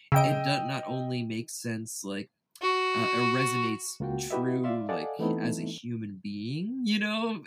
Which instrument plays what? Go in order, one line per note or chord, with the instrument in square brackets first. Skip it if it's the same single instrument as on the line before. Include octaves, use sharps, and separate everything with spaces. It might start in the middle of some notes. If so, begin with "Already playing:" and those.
[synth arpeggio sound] C#3 D7 [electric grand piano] D#5 G5 E6
[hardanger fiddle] F#4
[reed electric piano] C#2 A#3 F4 F#4 G5
E4 F#4 G4 B4 D#5 E5
D5 E5 F5 C6
A4 D5 D#5 F5 F#5 G#5
E3 A3 B3 C4 D#4 E4